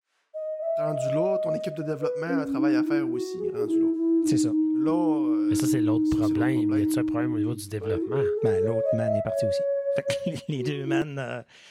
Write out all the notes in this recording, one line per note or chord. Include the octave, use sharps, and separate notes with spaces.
D#5
E5
D#5
B4
C#4
D#4
E4
E4
F#4
G#4
F#4
G#4
D#4
E4
E4
D#4
D#4
A4
E4
F#4
G#4
A4
C#5
D#5
E5
C#5
F#4
E4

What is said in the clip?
rendu là, ton équipe de développement a un travail à faire aussi, rendu là. C'est ça. Là, euh, Mais ça, c'est l'autre problème. problème. Y a-tu un problème au niveau du développement? Ben, l'autre man est parti aussi. Fait que les deux man euh,